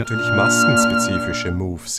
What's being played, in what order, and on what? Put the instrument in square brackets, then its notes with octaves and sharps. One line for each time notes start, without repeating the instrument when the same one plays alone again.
[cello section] A#2 D4 [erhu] F6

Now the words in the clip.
natürlich maskenspezifische Moves.